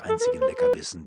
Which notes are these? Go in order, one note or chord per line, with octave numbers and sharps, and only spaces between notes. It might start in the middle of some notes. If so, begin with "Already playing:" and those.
A4
A#4
B4
C5
B4